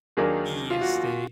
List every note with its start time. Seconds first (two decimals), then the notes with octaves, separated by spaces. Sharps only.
0.17 D#2 D#3 F#3 A#3 D4 G#4
0.70 F4
0.81 F#4